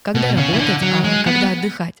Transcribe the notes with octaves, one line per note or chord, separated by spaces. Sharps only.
B2
C#3
E3
D3
F#3
G#3
B3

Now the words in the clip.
Когда работать, а когда отдыхать.